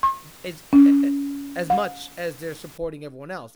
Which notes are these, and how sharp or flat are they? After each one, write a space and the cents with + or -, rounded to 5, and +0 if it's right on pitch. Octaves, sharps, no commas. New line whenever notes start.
C#6 -45
C#4 +25
F5 +45